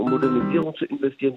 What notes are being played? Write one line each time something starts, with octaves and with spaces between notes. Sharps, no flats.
D#3 E6
C4 E6
G3